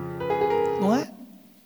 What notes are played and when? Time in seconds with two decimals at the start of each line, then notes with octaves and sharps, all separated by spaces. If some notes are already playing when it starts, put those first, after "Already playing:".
Already playing: F2 C#3 F3
0.20 B4
0.30 G#4
0.41 G#4
0.50 A#4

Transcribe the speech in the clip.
não é?